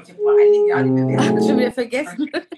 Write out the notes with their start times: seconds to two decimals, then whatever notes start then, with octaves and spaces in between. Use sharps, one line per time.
0.20 G#4
0.75 C3
1.08 A2 F#3 A3 D#4 G#4